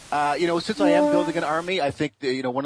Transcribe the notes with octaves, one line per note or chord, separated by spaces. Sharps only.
D4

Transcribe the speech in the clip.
Uh, you know, since I am building an army, I think that, you know one